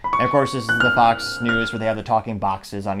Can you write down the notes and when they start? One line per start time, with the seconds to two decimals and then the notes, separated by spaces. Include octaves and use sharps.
0.04 B5
0.13 C#6
0.69 F#6
0.80 F6
1.49 F6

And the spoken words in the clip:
And of course, this is the Fox News where they have the talking boxes on